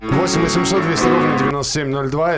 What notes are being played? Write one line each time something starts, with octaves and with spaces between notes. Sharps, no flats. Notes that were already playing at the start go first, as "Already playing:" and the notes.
Already playing: A2
F#3 C#4
A2
F#3 C#4
G#1
G#2 G#3 B3 F#4
G#1